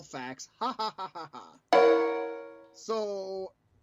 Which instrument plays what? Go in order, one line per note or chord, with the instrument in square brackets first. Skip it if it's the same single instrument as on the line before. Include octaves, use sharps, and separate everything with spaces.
[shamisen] E4 F#5 [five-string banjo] A#4 C#5